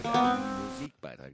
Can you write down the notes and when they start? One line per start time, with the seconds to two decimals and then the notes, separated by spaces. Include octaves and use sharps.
0.04 A#3
0.14 B3
0.24 C4